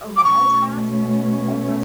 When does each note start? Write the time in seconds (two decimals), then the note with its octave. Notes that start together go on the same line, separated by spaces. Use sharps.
0.16 D6
0.24 B2 A3 C#4 C#6